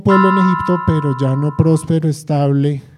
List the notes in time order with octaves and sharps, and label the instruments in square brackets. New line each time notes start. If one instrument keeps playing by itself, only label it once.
[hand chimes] B5 C6 E6 F6 A6